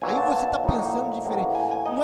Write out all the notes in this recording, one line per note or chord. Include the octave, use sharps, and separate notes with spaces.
B1 A#2 F#3 G#5
A5
A5
A#1 A2 F#3 A#3 D#4
A1 A2 F#3 A#3
G#5
G#5
D#4 D#5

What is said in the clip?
Aí você está pensando diferente. Não